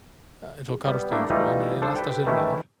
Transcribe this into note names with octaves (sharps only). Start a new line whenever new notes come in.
G3 B3
A3 A#3 D4 E4
E3 G3 A3 D#4 F4
D4 A4 C5
G4 B4 G5
D#3 E3 A3 C#4 E4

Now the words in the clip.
eins og karastöðum sko, hann er eiginlega alltaf silfræður